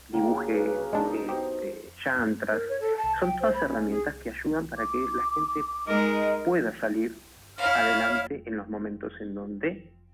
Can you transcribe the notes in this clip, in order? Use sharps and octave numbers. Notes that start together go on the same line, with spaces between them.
C#3 F#3 A#3 D4 G5
B4
F#2 B2 G#3 D4 D#4
G4 C5
A#4
C#5
A4
A5
G5
C5
B5
C#4
G#4
D6
G#3 D#4 A#4
E4 C#5 F5 F6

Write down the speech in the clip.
dibuje este, son todas herramientas que ayudan para que la gente pueda salir adelante en los momentos en donde